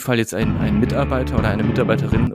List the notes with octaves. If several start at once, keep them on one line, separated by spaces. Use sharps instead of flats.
G1 E2
C#2 C3 G#3
D2
F2 A#2 D#3
C#3 F3 G3 G#3
F2 C3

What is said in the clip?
Fall jetzt ein, ein Mitarbeiter oder eine Mitarbeiterin